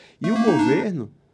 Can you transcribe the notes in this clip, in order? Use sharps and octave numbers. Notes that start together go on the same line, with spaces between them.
A3
A#3
D#4
D4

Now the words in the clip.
e o governo,